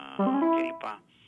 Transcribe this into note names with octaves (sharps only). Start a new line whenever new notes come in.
G3
C4
C#4
E4